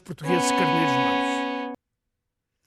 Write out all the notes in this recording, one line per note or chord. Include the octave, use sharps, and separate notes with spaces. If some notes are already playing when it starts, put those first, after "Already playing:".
B3 C#4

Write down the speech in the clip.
portugueses carneiros mansos.